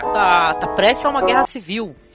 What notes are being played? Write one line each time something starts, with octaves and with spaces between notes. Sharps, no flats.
G#3 B3 D#4 A5
G#5
A3 D#4
F#3 C#4 E4